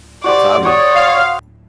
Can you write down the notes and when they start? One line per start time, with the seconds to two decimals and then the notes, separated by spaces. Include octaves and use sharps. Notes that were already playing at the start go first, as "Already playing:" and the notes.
0.24 F#4 G4 C5 D5
0.65 F#4 C#5 D5 D#6
0.95 F5